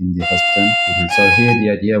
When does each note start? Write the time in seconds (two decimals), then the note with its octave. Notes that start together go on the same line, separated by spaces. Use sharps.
0.21 F5
1.10 G#5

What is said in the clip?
in the hospital. Mm-hmm. So here the idea